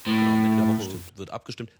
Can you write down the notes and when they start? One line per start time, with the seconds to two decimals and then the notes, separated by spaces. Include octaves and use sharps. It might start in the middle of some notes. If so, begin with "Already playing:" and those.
0.07 A2